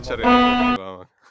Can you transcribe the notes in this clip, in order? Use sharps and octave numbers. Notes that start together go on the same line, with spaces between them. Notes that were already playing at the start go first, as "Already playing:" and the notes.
B3